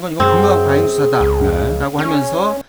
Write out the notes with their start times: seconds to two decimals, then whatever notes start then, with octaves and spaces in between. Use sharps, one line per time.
0.20 F#2 C4 G#4
1.21 C#2
1.99 C#4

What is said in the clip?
건 이건 분명한 과잉 수사다라고 네. 하면서